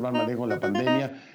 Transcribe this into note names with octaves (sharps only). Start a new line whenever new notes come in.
D#4
F#4
F#4
F4
D#4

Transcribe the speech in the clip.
mal manejo de la pandemia